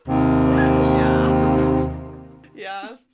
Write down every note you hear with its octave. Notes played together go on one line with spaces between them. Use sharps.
D#2 C3